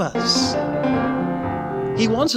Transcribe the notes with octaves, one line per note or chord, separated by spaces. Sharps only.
F3 A#3
C4
D2
D4
D3
D4
C4
D2 A#3
C4
F3
D2
C3
E1